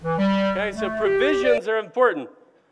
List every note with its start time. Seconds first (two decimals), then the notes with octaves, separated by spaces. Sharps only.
0.03 E3
0.18 G3
0.73 A3
1.04 G4
1.44 D5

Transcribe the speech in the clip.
Okay, so provisions are important.